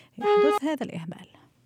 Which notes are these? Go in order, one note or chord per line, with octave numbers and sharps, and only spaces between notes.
G#4